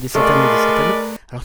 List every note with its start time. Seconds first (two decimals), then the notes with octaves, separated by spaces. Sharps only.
0.15 G#3 A3 F4 A#4 B4 D5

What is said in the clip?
des centaines et des centaines, alors